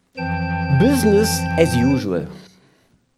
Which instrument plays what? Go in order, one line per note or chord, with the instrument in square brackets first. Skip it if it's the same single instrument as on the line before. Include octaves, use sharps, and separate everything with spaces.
[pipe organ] F2 E3 F3 G5 A5 G6